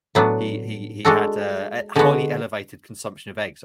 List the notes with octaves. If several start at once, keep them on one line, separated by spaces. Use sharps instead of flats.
A2 F#3 B3 D4
G#3 D4 F#4 A4
D3 G#3 B3 F#4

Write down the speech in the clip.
He he he had uh, a highly elevated consumption of eggs.